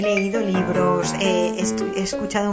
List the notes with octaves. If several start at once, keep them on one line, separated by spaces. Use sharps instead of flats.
D#5
D7
C#4
A1
D3
D#2
A3
A2
G4
C#4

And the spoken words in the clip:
he leído libros, eh, he, escuchado